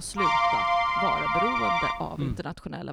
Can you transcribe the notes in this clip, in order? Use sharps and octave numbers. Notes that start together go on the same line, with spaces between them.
F5 A#5 C6 D6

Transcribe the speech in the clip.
sluta vara beroende av Mm. internationella